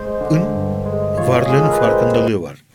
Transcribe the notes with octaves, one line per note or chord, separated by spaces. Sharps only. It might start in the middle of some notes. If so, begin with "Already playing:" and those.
Already playing: G#3 C5
D3
G2
G#3
F4 C#5
G#4
G#3
A4
A#4
B4
C4 C5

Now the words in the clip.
ın varlığının farkındalığı var.